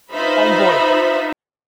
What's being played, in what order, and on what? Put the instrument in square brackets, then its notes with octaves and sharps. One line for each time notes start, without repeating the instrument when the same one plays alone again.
[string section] D#4 F4 B4 C5 E5 B5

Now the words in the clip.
convoy.